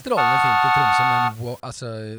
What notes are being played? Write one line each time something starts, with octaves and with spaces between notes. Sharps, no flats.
F#5 A5 C#6 D#6 F6